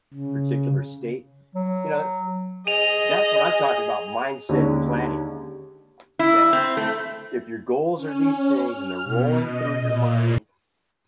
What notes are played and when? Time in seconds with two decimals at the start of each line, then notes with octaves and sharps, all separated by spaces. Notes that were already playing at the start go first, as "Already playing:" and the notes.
0.14 C#3
1.55 F#3
2.67 G#4 D#5 D#7 F7
4.49 D#2 D3 G#3 C#4
6.19 E4
6.53 C4
6.77 A3
7.96 C#4
8.66 F6
9.04 B2
9.42 D#5
9.78 A#2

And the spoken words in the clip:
particular state? You know, that's what I'm talking about mindset and planning. That if your goals are these things and they're rolling through your mind,